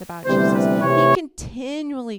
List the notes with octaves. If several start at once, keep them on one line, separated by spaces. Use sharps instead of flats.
D2 C3 E3 G3 B3 C5
B4
C3 E3 A3 C4 C#5